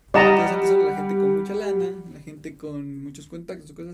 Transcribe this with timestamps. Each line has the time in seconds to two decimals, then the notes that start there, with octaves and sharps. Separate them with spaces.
0.14 G3 D5 D#5 F#5 A#5 E7